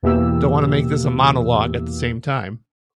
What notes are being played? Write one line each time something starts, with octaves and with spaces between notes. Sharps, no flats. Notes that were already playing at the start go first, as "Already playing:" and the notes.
E2 B2 E3 A#3 G4 E6